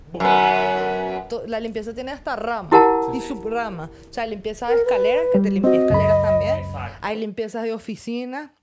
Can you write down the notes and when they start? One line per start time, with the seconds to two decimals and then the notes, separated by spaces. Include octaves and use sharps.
0.20 F#2 B3
2.72 E4 G4 A#4 F#5 A5 A#5
4.68 A#4
4.85 B4
5.35 G3
5.64 C4 F#4 D#5
5.90 C#2 F#2 B5